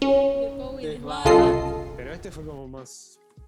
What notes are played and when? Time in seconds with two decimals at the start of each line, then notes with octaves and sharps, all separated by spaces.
0.02 C#4
1.25 C2 C#3 F4 A4 D#5 C7